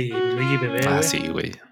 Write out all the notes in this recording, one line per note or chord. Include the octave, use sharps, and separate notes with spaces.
F#4
F4
C#4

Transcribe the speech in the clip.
y Luigi bebé, Ah, sí, güey.